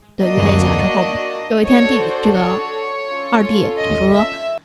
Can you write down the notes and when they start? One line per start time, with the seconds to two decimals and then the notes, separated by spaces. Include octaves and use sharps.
0.21 A#3 D4 F#4 D#5
1.63 D4 F#4 A4 C#5
1.99 C5
2.34 C#5
3.05 C#4 F4 A4
3.76 D#5
4.11 E5